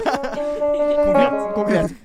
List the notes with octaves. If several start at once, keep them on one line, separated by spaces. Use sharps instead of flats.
C#4
D4
D4
D4
D4
C#4
G#3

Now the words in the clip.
Konkret. Ja, konkret.